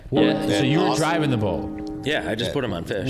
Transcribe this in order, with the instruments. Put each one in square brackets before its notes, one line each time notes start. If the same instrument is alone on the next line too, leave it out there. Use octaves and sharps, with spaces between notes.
[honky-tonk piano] D#3 G#3 C#4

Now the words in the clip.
Yeah. so you were Awesome. driving the boat. Yeah, I just put him on fish.